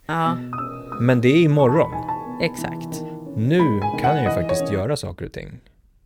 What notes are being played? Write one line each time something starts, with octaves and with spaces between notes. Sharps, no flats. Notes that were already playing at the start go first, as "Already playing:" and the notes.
B2 E6
D#6
C#4 E6
G#3 D#6
B2
E3 C#6
A5
B5
D#4 G#5
A5
B3
E3
D#3
C#4
G#3 B5
G#5
D#3
F#5
E3 D#5
C#5
C#4